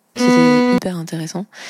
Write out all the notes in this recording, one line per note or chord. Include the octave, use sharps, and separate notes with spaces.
B3